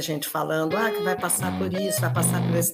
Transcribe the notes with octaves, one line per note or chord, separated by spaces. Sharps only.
G#4
C2
C2 F#2
C#5 D#5
B2
B2 F3